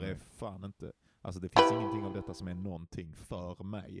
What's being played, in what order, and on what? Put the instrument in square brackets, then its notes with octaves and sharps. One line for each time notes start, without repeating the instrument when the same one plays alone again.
[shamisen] E4 G4 B4